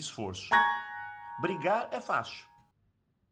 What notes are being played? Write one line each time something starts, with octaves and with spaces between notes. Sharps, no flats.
G#5 A#5 C#6 F#6 G#6 A#6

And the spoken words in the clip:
esforço. Brigar é fácil.